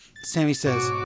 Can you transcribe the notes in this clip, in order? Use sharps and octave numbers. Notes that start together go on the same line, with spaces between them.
A6
G#2 B2 F#4 C#5 D6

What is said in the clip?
Sami says,